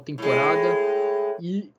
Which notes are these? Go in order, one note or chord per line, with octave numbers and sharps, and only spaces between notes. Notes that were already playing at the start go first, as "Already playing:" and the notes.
A2 G#3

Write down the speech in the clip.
temporada. E